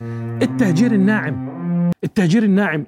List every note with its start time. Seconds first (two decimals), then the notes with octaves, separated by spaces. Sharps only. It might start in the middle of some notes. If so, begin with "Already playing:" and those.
Already playing: A#2
0.43 C3
0.99 C3
1.54 F3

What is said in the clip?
التهجير الناعم. التهجير الناعم.